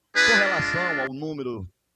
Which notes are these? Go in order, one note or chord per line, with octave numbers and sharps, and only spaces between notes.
G#3 D4 F4 G#4 B4